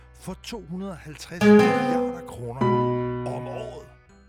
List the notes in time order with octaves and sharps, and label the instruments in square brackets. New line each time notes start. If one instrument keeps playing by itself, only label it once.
[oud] G#3
B3 C4
[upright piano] B2 B5